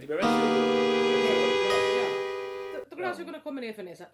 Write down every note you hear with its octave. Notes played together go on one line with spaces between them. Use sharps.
D#3 A#3 B3 G4 G#4 B4
D#5